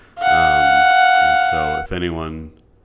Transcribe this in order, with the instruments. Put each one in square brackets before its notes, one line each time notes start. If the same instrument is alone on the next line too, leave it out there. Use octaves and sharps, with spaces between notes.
[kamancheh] F5 F#5